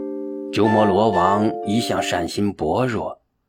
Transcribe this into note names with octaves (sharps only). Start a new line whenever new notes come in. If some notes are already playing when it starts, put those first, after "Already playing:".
Already playing: A3 D4 G4 C5
F4 A4 D5 F5 A5
A5
D4 G4 D5 F5